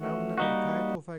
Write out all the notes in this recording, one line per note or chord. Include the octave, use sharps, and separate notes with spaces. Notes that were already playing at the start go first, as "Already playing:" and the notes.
Already playing: E3 A3 C#4 F#4
G3 A#3 D#4 F#4